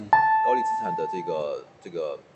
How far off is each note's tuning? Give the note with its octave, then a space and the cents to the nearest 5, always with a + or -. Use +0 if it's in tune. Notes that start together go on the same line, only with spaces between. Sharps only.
A5 -5